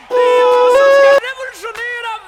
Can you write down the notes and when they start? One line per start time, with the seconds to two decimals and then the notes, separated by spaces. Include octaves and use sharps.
0.12 B4
0.74 C#5